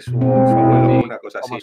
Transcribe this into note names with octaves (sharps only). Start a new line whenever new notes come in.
B2
C4
G#3
E4
B2
C4